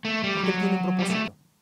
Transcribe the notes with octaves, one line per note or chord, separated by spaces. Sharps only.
A3
G3
F#3
G3
A3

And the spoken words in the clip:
porque Él tiene un propósito,